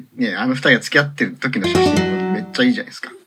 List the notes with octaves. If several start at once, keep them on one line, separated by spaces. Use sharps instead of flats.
F4
F#4
D4
F#3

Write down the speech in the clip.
ねあの二人が付き合ってる時の写真もめっちゃいいじゃないですか。